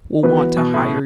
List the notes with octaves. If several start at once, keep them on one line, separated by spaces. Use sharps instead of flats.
E3 B3 F#4 B4
B2
A2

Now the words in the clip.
will want to hire